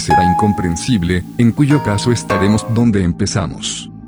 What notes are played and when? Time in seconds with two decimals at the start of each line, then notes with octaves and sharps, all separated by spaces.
0.10 G#5
1.70 G#3 A#4
2.30 D3 C5 D#5 C#6